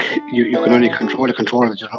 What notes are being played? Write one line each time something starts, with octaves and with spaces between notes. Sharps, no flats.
D4
D#4
A3 C4 E4 A4 B4 C#5
A2 E3
D4 F#4 G#4